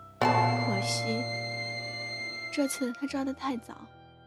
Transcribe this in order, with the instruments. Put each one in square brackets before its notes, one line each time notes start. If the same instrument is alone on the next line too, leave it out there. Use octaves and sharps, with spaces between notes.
[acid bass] A#2 [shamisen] B3 G5 A5 [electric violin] C7